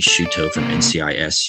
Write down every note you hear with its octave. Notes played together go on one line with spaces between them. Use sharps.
A4
D5
C3 A#3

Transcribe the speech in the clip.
Sciuto from NCIS